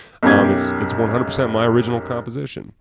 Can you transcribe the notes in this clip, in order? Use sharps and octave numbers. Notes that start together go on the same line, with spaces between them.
B1 F#2 G4 G#6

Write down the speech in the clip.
Um, it's it's 100% my original composition,